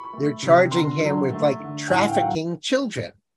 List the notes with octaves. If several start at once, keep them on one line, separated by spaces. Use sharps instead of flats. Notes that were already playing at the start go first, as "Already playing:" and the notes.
Already playing: B5 C#6
A3
C3
D3 A#5 C6
F#3
A3
D3
A2 F#5 G#5
F5 G5
F#3 F#5